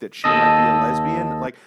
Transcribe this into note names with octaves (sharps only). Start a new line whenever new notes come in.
D#2 A4 D#5